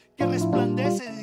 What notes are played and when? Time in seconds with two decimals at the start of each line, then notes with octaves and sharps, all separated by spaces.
0.20 A2 F3 D4 F4
0.41 E4
0.53 A#2 G3 D4 F4
0.85 G3 F4